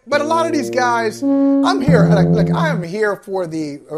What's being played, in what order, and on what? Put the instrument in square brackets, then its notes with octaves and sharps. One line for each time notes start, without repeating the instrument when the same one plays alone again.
[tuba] A#2
C#4
[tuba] F2 [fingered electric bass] E3